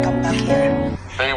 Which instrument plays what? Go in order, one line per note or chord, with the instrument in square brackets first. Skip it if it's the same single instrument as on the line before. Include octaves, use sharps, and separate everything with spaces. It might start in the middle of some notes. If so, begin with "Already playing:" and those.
Already playing: [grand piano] B1 B2 [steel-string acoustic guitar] C#4
[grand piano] B1
A3
[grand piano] D3 [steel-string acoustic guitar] C#4
[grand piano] E2